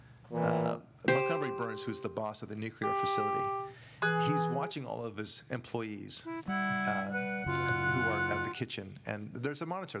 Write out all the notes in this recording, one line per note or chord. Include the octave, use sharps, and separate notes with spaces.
A#2 E3
G4 C5
G4
E3 G#4 F#6
E4
G3 E4 F#5
B4 F#5
F#2 C#3 F4